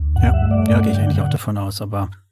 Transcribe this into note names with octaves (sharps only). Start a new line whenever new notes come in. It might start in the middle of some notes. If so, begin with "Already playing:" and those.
Already playing: D2
G2 F#5
E5
A3
D5
G2 D5
F#5
D3 G5
F#5
B2 F#5